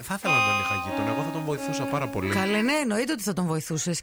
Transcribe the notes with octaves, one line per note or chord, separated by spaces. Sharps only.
C4 D#6
C#4 D#4
C#4
E4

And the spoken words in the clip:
Θα ήθελα να τον είχα γείτονα. Εγώ θα τον βοηθούσα πάρα πολύ. Καλέ, ναι, εννοείται ότι θα τον βοηθούσες.